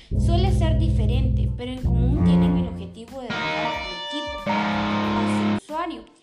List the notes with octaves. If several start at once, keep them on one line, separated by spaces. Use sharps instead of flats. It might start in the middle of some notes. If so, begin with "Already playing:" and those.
F#1 B1 G#2
E1 B1 F2
A#1 F2
A#3 D#4
D5 A#5
G#2 F3 D5 A#5